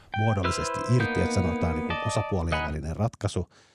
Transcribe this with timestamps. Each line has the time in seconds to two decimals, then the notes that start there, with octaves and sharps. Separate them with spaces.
0.14 G5
0.44 E4 B4 C5 E6 F6
1.00 A#3 B3 D#4 G6
1.90 D5 D#5 A5
2.52 D#5 F#5 G#5 A#5 B5